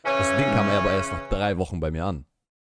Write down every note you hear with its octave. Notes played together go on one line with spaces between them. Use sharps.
C#3 E3 C#4